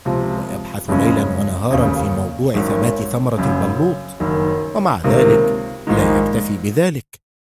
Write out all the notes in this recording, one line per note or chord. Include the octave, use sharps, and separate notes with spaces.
C#2 C3 F3
F#1 F2 C#3 G#3 C#4
F1 D#2 C#3
G#1 F#2 D#3
F#1 F#2 C#3
F#1 F#2 D#3
C#2 C3 D#3 A#3
A#1 G#2 D#3 G#3 D#4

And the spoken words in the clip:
ويبحث ليلا ونهارا في موضوع ثبات ثمرة البلوط. ومع ذلك لا يكتفي بذلك.